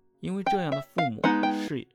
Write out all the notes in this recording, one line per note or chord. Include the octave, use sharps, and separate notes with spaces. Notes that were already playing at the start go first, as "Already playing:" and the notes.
G5
E5
F5
G#3 B3 D#4 F#5
G5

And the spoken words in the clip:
因为这样的父母是